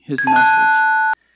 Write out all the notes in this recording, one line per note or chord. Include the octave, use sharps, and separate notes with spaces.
G#6
A5
F#6